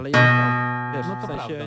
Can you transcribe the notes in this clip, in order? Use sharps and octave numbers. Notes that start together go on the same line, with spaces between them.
B2